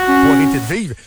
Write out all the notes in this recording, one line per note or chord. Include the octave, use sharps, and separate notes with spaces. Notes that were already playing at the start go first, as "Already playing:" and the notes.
Already playing: F#4
C#4